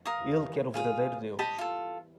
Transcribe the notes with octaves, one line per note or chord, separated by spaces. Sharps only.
A#4 F5 D#6
F4 G#4 F5
G4 D#5 A5 B5
F4 A4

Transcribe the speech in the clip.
Ele que era o verdadeiro Deus.